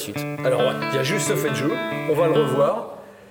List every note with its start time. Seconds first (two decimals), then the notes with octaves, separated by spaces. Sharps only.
0.16 D3
0.38 D3
0.60 A3
0.82 E4
1.04 D3
1.26 D3
1.48 A3
1.69 E4
1.92 D3
2.13 D3
2.35 A3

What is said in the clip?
suite. Alors, ouais, il y a juste ce fait de jeu. On va le revoir.